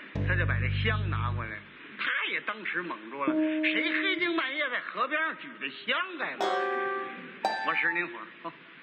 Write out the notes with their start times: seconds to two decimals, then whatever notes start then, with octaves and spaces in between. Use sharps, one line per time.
0.15 G1
3.28 D#4
6.41 F#4 G4 C5 C#5
7.45 G5 A5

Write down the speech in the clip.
他就把这香拿过来，他也当时蒙住了。谁黑更半夜在河边上举着香干嘛呀？我使您火，哦，